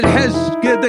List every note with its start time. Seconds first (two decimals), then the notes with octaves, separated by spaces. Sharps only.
0.03 F2 C3 E3 A3 C#4 D#4
0.34 E4
0.66 A#4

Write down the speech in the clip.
الحاج كذا